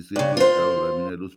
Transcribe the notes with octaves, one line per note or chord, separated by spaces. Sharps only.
G2 C#3
F4 C5